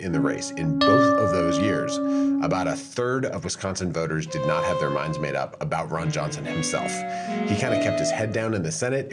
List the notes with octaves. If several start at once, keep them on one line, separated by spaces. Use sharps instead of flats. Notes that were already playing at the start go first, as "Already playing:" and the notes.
C#4
D5
C5
D3 D#3
B3 D4 C#5
F#3 F5
F#3 G#3 A#3
E2 D4 D#5 E5